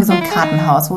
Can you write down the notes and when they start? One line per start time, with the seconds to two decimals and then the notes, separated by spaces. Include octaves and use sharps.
0.11 F4
0.21 E4
0.31 G#4
0.42 D#4